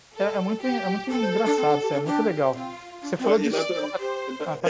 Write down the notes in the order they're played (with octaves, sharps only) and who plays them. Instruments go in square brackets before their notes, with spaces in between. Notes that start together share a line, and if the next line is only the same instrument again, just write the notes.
[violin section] A4
G4
[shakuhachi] C4 [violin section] A4
[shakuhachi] C5
D4
C4
D4
G4
D4
[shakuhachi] D4 [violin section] G4
[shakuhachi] C4 [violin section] F4
[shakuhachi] D4
C4
D4
[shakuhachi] G4 [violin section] D5
[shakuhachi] C5
[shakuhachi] G4 [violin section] C5